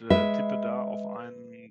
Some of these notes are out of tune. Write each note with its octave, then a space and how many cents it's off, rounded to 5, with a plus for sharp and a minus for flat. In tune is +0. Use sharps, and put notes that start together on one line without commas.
G#3 +0 B4 +5 E5 +0